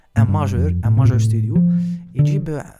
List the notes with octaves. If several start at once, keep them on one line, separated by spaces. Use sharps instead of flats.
A2
G2
F2
A2
C3
A#2
A2
F3
D3